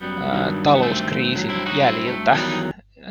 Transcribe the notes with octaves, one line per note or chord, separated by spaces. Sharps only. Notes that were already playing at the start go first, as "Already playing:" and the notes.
Already playing: F#2 F#3 G3 B3
G2 D#3 F#3
B3
A3 C4
G2 F#3
C4 E4
D#4 F#4
C4 E4
A3
E2 D#3 F#3 G3 B3
D#4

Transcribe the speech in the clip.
talouskriisin jäljiltä.